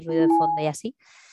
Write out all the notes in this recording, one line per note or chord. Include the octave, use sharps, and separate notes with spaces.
E4
E4
G#5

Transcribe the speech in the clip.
ruido de fondo y así.